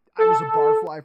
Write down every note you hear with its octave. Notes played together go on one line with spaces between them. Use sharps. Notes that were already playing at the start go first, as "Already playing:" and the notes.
A4